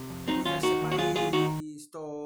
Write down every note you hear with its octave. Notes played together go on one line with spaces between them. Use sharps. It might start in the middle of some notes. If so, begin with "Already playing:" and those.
Already playing: C3
F2
F#3 C4 D#4
D#2 C#4 F4
D#3 D#4 F#4
D#2
F#4
F#3 F4 G#4
D#2 F4 G#4
D#3 D#4 F#4